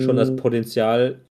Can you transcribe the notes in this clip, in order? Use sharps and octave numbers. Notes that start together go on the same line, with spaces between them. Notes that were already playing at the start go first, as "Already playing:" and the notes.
Already playing: C3